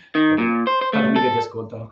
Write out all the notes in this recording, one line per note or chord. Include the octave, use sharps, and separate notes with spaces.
D#3
A#2
C5
C5
A3
A4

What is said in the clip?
Va bene, tanto mica ti ascoltano.